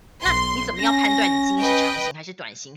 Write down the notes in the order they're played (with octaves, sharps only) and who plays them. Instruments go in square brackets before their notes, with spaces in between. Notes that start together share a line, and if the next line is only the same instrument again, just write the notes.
[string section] B1 C6
[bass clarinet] C#4 [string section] A#6
[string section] B4 D#5 G5